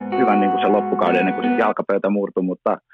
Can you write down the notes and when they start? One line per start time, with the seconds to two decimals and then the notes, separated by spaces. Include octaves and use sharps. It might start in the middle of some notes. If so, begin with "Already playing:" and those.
Already playing: G#2 B3
0.12 F#4
0.30 B3
0.68 G#2
1.06 B3
1.44 B3